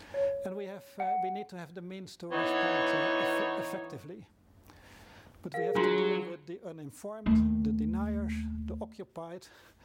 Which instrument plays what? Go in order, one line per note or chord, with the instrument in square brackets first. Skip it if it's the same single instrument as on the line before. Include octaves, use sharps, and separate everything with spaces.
[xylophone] C#5
F#5
[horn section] E3 B3 D#4 C#5
[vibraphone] G#4 A#4 [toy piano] F5
[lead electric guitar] F#3 [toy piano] D4 F4 C6 [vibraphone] G#4
[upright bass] D#2 A3